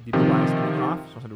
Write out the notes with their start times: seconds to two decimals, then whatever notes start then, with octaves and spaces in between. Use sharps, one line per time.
0.13 C3 D#3 F3